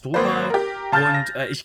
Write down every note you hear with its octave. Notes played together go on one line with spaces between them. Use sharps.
G#1 A#3 B4 C5
G4 A#4
C#3 A5 F6 G6 A6
A#6